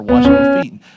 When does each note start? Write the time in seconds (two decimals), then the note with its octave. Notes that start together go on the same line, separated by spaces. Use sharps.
0.09 B3
0.25 C#4